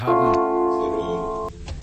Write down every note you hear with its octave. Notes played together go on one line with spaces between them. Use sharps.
A3 C#4 F4 F#5